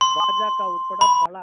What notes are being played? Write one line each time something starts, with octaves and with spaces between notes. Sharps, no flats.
C6
B5